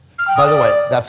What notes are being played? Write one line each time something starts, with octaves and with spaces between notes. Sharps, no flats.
F6
G5
D#6
D5